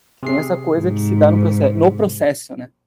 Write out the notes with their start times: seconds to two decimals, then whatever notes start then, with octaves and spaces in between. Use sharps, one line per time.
0.23 C3 G#4 C7
0.75 G#2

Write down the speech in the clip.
Tem essa coisa que se dá no processo, no processo, né?